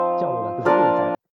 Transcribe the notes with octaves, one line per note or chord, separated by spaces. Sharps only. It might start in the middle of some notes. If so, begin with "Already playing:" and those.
Already playing: F3 C4 D#4
F3 A#3 D4 A#4 D5